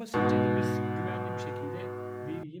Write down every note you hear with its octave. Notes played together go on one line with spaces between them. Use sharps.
G#2 B2